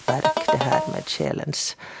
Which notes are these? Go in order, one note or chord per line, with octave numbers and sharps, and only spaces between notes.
E4
D#4
E4
D#4
C#4
D#4